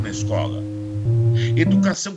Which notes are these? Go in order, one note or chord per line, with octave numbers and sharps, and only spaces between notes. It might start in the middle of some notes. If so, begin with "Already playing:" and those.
Already playing: G#2
A#2
G3